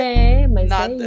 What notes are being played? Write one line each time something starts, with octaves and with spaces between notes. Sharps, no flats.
F1